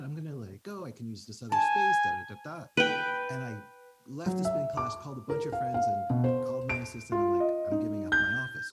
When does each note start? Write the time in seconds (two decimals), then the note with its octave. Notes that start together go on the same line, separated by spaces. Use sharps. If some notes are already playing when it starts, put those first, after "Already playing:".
1.52 G#5 A5
2.77 B4 G5
4.26 F#3
4.45 E5
4.77 D6
5.30 A#4
5.52 F5
5.74 F5
6.10 B2
6.24 C5
6.69 D7
7.12 F4
7.40 D#5
7.72 D#4
8.12 G6